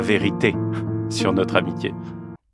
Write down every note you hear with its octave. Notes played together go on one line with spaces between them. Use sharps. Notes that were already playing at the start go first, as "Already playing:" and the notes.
Already playing: A2 A#3
F3
A2
A2
A#3
F3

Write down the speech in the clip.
vérité sur notre amitié.